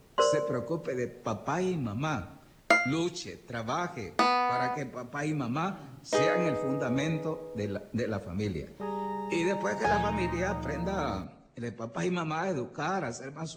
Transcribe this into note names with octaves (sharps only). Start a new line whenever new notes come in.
A#4 C5 D5 C6
F5
B3
D#4 G#4 B4
G3 G#4 G#5 A#5
D2 A#2 F3 D#4 G#5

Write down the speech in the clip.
se preocupe de papá y mamá, luche, trabaje para que papá y mamá sean el fundamento de la, familia. Y después que la familia aprenda de papá y mamá a educar, a ser más